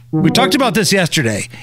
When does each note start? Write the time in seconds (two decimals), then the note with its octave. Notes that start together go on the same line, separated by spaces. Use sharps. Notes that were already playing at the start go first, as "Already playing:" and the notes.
0.13 D#3
0.20 F#2
0.27 B3
0.34 F#3